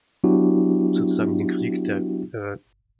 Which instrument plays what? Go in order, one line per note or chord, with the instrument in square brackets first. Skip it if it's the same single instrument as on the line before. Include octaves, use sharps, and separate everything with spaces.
[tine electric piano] F#3 B3 D4 E4 F#4 G4